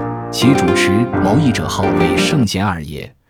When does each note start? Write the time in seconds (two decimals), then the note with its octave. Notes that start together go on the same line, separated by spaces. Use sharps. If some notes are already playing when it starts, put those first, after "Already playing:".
Already playing: A#1 A#2 A#3 D4
0.42 G2 G3 C4 F4
0.55 G4
0.68 F4
1.13 G1 G2 G3
1.83 G2 F3 A#3 D4 G4
2.00 G4
2.18 G3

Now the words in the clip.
其主持谋议者号为圣贤二爷，